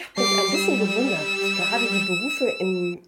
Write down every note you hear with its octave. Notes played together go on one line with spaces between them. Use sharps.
G3 D6 C7
E6